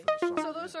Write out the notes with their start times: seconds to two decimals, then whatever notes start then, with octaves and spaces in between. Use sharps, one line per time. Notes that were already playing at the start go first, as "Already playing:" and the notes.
0.08 D#5
0.22 F4
0.37 D#4